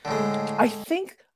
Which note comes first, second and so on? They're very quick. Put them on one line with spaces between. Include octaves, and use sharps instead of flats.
D3 A2 G#3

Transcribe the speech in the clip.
I think